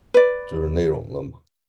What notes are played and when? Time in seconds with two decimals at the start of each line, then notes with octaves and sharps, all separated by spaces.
0.14 B4 D5